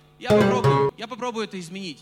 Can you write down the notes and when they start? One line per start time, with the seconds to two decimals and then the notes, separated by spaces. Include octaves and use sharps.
0.30 G#3
0.41 G3
0.64 C#3